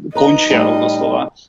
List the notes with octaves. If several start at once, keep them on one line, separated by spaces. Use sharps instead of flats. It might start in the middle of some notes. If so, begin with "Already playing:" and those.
D#4 B4 D#5 A#5
A2 G3